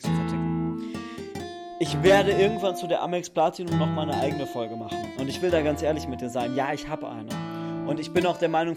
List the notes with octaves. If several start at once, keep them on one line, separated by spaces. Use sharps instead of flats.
E2 E3 A3
A#3
G4
G4
F4
E2 D3
D4
E4
F4
G2 E3
F4
G4
F4
F4
E4
E4
E4
F4
E2 E3
D4
A2 E3 D4
E4
D4